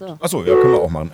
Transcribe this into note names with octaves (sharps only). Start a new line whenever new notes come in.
F#4 A4 B4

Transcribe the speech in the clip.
So. Achso, ja, können wir auch machen.